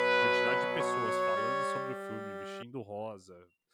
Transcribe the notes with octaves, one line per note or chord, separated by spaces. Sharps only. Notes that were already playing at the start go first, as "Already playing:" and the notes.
Already playing: B2 F#3 B4
C#5
G3